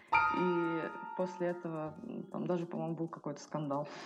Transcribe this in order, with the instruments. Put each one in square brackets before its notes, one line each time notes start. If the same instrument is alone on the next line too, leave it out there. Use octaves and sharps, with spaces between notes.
[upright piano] A5 A#5 D#6 F6 D7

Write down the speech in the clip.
И после этого там даже, по-моему, был какой-то скандал.